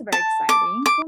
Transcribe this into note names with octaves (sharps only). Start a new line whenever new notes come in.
A5
D6
D6